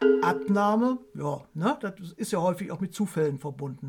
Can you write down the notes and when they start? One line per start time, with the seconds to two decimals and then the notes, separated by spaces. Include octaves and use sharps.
0.01 C4 G#4 A4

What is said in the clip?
Abnahme, ja, ne, das ist ja häufig auch mit Zufällen verbunden.